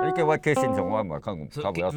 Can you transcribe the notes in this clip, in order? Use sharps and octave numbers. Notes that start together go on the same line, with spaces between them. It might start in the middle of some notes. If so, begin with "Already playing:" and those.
Already playing: F#4
C4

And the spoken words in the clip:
你叫我刻神像，我嘛看是差不多是。